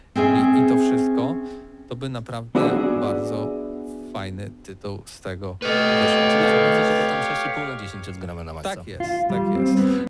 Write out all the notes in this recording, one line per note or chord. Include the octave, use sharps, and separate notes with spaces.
C4 C#4 G#4 E5
B3 D4 F#4 G#4 E5
A3 G4 B4 C#5 D#5 F5
F4
G3
C4
B3